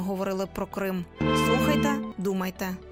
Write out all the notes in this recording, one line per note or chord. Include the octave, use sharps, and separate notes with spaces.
D#2 A3 C5 C6